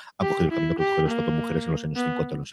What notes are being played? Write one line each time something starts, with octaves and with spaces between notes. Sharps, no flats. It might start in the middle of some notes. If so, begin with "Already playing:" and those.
G4
E4
G4
A#3
B3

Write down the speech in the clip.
han cogido el camino que cogieron estas dos mujeres en los años 50 y los